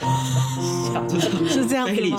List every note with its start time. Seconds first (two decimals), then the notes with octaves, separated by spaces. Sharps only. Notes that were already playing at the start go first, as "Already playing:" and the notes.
0.03 C3 A#5
0.30 C3
0.57 F3
0.83 A#2
1.10 E3
1.37 E3